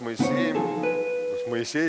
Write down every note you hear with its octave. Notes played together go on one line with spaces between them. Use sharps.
C#3 B3 D#4 C5 C#5
F3 D#4 F4 G#4 A4
B4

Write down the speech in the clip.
Моисеем, Моисей